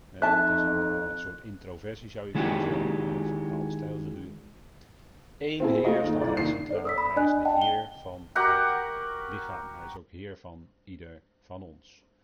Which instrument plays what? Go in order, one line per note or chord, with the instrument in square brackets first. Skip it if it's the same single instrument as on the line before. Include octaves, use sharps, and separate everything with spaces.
[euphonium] F2 [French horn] D#4 [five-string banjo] E5 A5 [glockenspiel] F#6
[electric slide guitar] D#3 G#3 E4 F#4 G4
[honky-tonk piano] C4 E4 G#4
A3 F4 D#5
D#2
C2 D5
D#2 D#3 C7
[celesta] A4 C5 D5
D#6 E6 B6
B5
D4 D5 D#5 G#5 F#6
D#5 F#5 G5 A5
G5 G7
[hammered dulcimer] F#4 G4 A#4 F#5